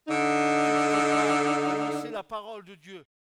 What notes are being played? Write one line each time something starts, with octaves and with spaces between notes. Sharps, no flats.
D3 D#4